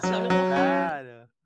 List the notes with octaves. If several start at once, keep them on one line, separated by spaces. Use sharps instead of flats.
F#3
F#3
C#4